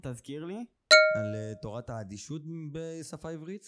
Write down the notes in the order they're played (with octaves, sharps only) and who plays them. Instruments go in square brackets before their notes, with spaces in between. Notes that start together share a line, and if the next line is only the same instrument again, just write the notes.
[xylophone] D#5 F6 C#7